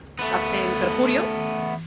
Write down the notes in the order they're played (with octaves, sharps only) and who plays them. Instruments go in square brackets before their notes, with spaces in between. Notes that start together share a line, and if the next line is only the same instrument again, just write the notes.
[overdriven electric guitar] A3 B3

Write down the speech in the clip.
hacen perjurio.